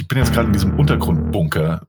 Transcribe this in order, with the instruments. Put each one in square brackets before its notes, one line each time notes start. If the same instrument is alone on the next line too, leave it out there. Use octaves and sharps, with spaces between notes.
[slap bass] D#2 A#2 D3 G3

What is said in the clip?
ich bin jetzt gerade in diesem Untergrundbunker,